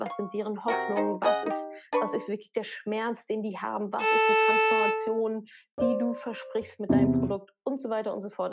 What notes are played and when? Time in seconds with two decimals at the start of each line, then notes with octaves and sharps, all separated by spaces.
0.06 F5 C#6
0.68 C3 F#4 A#4
0.96 D#3 D#4 C5
1.23 C#3 G#4 D#5 F#5
1.46 D#4 G4
1.93 D4 B4 B5 C#6
4.01 A4
5.78 C5 D5
6.89 E2 C3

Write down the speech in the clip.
Was sind deren Hoffnungen? Was ist, was ist wirklich der Schmerz, den die haben? Was ist die Transformation, die du versprichst mit deinem Produkt und so weiter und so fort.